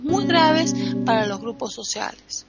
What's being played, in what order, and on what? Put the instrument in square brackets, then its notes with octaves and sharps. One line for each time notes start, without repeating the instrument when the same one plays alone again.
[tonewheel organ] B2 G3 [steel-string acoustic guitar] C#4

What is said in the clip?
muy graves para los grupos sociales.